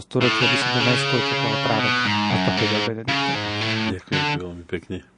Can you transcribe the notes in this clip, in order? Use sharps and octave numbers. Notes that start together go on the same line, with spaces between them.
A2
C#3
B2
C#3
B2
G#2
F#2
G#2
C#3
G#2
A2
D3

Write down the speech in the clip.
storočia by som to najskôr čakal práve od pápeža Benedikta. Ďakujem ti veľmi pekne.